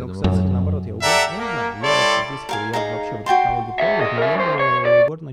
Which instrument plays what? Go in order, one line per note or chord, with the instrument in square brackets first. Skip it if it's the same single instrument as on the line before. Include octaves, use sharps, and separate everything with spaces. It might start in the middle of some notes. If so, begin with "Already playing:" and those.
[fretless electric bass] F#2
[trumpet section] G4 A4 D5 E5 F#5 A#5
A#3
G3 E4 A4 C#5 D5 C6
[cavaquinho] A#4 F5 G#5
D#4 G#4 F5 A#5
F#4 G5 A5 C6
[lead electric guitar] G#4 E5
F2 D#5
A#4 E5
F#2 C5
C#5
D5